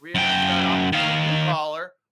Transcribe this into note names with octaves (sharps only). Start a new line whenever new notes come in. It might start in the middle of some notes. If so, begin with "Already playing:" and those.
F#2 G5
D#3 F5